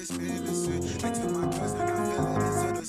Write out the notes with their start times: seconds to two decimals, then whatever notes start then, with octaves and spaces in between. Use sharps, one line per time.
0.09 F2
0.29 A#3
0.48 F3
0.66 F1
0.85 G#2
1.04 A#3
1.23 F3
1.42 G#1
1.61 G#2
1.79 F4
1.98 G#3
2.18 G#1
2.36 G#2
2.55 F4